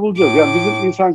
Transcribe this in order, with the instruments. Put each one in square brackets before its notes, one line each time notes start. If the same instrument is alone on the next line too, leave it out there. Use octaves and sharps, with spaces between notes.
[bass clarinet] A2 [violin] D6